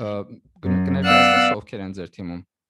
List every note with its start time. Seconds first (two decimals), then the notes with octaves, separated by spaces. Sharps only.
0.64 F#2
1.05 B3 D5 F5 F#5 E6 F#6